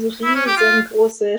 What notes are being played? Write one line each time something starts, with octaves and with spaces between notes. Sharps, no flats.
E4
C#4
G4
F4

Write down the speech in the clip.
so riesengroße